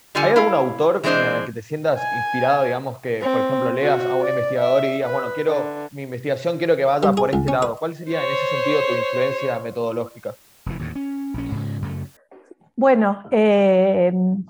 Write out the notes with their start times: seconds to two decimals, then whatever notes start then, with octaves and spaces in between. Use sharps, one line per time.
0.15 D3 G3 F4 A4 G#5
0.36 E4 F5
1.04 E3 G#3 C4 D4 C5 D#5
1.98 G#5
3.21 C4
3.82 F#4
4.21 D5
4.59 E5
5.05 B4
5.48 D3
7.03 G3
7.17 G#4
7.33 C#2
7.48 C#4
7.62 B4
8.11 C5 C#5
10.66 F1 F#2 E3
10.79 D#2 A2 D3
10.95 C#4
11.34 A#1 C#4
11.52 G#2 C#3
11.82 F#2 C#3 A3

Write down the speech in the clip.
¿hay algún autor en el que te sientas inspirado, digamos, que, por ejemplo, leas a un investigador y digas, bueno, quiero, mi investigación quiero que vaya por este lado? ¿Cuál sería en ese sentido tu influencia metodológica? Bueno, eh,